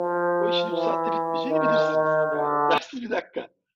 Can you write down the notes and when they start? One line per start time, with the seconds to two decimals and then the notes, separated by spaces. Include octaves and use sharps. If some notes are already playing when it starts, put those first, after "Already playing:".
Already playing: F3
0.69 E3
1.50 D#3
1.89 D#3
2.29 D3